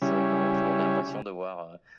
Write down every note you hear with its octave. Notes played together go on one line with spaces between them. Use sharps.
C#3 G3 C#4 E4